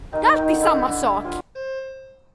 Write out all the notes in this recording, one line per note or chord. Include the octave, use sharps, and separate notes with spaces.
D#3 G3 D#4
D#3 D#4
D3
E3 E4
D3
F3 G3 F4